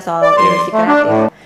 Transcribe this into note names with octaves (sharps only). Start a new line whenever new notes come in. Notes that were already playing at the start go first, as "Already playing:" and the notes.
D5
C6
A3
D4
A2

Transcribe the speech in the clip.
soal Iya. industri kreatif.